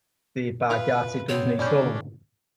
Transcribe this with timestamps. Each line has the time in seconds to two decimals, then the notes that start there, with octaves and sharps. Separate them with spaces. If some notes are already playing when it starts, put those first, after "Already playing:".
0.70 E4 F4 B4 F5 D#6 F7
1.29 B3 C4 C#5
1.59 G3 C#4 D4 G#4 D5 B5 G6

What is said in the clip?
ty páťáci to už nejsou